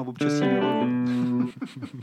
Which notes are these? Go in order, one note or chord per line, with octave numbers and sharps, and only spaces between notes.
D3
G3 B3
A3 D4
B2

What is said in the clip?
a občas jí miluju.